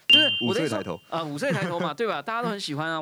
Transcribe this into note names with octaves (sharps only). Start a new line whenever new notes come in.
F7 G7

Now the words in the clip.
就是五岁抬头，啊，五岁抬头嘛，对吧？大家都很喜欢啊。